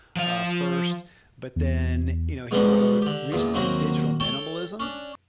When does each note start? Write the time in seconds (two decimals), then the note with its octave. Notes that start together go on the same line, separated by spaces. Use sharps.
0.17 F3 F5
1.56 E2
2.51 G#2 B2 D3 E3 F3 G3
3.02 D3 G4
3.32 E2 A#2
3.54 D#2 F#3 A#3 C4 F#4
4.20 A4 C#5 G5 A5
4.80 C#4 D4